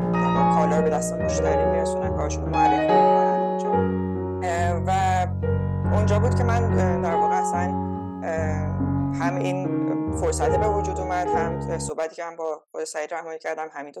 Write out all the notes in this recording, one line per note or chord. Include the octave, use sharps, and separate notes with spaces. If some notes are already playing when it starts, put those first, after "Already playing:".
Already playing: A#1
A#5 D#6
A#5
A#1 G#5 C#6
A#1 A#4 D#5
D#2 D#5
C#5
A#4
G#4 C#5
F#3
D#2
D#3
G#5
F#5
D#5
F#3 G#4 C#5
F#3
G#4
F#2 A#4
F#3
F#1
F#1
F#1 A#4
F#1
F#3
F#3
F#3 G#4
F#2
F#2
F#1
C#3
C#3
D#3
D#2
A#4
D#2 G#4
D#3
G#4
C#2 A#4